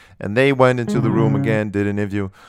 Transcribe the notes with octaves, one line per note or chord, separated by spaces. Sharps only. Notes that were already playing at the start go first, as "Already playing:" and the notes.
G#3
C#3
C3
F#3
C#3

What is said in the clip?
and they went into the room again, did an interview,